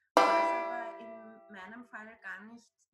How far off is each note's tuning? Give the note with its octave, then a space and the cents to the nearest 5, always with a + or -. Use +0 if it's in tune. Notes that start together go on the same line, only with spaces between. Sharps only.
G3 +0 E4 +30 G4 +0